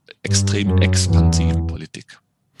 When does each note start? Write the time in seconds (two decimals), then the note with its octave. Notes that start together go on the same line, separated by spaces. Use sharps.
0.29 G2
0.67 F#2
1.06 E2